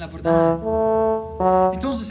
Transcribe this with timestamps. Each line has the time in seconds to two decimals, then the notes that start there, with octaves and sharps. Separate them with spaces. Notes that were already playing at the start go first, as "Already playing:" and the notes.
0.25 E3
0.63 A3
1.40 F#3